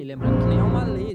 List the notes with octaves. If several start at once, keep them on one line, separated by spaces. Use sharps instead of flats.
F1 A#1 G2 C3 F#3 C4